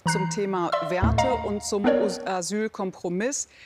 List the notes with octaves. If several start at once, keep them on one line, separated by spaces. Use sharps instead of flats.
E3 A#5 F#6 C7
D5 E5 C6 E6
D#2 A2 A3
D#5 F5 A#5
B3 C4 D4 A#4 C#5 D5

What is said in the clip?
zum Thema Werte und zum Asylkompromiss.